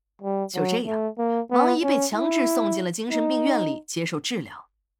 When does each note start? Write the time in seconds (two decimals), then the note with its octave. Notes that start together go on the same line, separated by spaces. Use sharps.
0.22 G3
0.55 F#3
0.86 A3
1.18 A#3
1.51 B3
1.83 C#4
2.15 E4
3.11 D#4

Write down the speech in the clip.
就这样，王姨被强制送进了精神病院里接受治疗，